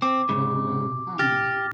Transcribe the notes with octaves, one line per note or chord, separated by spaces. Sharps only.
C4 D6
C#2 G#2 C#3
G4 F6 A6 A#6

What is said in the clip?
Walillahil hamd.